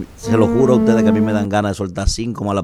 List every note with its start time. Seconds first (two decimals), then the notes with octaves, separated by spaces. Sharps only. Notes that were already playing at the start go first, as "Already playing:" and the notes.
0.24 A#3
0.60 A3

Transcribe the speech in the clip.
se lo juro a ustedes que a mí me dan ganas de soltar cinco malas